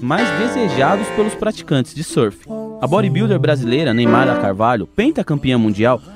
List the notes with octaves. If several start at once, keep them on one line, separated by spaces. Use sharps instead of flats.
G2 C#4 D4 G4 A4 C#5
A#2 F3
A3
C3
E4
B6
F#3 B3 D4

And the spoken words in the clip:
mais desejados pelos praticantes de surf. A bodybuilder brasileira Neymar Carvalho, pentacampeã mundial,